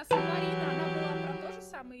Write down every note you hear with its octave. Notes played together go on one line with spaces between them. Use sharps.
E3 F#3 G4 B4 A5